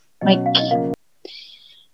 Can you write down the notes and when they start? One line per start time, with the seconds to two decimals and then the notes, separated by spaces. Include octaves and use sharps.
0.21 B2 F#3 C#4 D#5
0.34 C#5
0.46 F5
0.58 D#5
0.71 C#3 F3 A#3 F5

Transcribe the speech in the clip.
Like